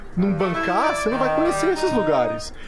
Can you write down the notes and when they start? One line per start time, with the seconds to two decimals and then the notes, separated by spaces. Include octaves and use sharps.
0.18 G2
0.38 A3
0.54 E4
0.82 D5
1.10 D#3
1.45 G3
1.76 D#4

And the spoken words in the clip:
não bancar, você não vai conhecer esses lugares.